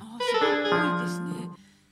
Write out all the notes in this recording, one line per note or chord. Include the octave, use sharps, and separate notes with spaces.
B4
A#4
A4
D4 G#4
G#4
F3